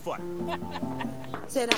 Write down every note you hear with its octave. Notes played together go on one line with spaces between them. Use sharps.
F3
F2
F2
C3
C3